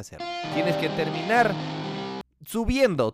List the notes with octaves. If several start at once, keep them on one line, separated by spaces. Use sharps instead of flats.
F4
D#3
G3
C4
G#3
G3
F4
D#3
C4
G3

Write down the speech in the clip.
hacer. Tienes que terminar subiendo